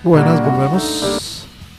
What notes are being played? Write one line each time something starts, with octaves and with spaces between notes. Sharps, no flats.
A#2 G3 A#3 D4 F#4
G3 D4 F#4
D3 A3 D#4
D3 G3 A#3 D4 G4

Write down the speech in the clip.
Buenas, volvemos.